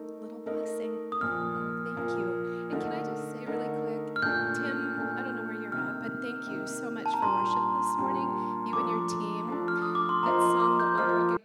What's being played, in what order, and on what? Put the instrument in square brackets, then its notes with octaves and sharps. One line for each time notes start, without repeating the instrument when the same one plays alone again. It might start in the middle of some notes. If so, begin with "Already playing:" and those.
Already playing: [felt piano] A3 D#4 A#4
A3 D#4 A#4 D#5
[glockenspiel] D#6
[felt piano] A#2 F3 A#3 [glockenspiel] F6
[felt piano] A#2 F3 A#3
D3 A3 D#4 A#4
D3 A3 D#4 A#4
[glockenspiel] F6
[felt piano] A#2 A3 D4 [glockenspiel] G6
[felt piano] A#2 A3 D4
[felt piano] C3 D#3 A#3 [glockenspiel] F6
[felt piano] C3 D#3 A#3
[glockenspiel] A5
A#5
[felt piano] A#2 G3 D4 G4 [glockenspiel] C6
[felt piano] A#2 G3 D4 G4
[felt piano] F3 A3 D4 [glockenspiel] D6
[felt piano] F3 A3 D4
[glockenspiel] F6
D#6
D6
C6
[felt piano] F3 A#3 F4 C5 D#5 [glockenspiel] A#5
[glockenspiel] C6
D6
G6
[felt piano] F3 A#3 F4 C5 D#5 [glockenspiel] F6